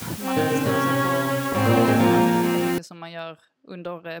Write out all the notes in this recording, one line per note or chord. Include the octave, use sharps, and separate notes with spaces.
C4
D#3
C#3
C3 C#4
G#2 C4
A#2
A#2
G#3
F3 A#3
C4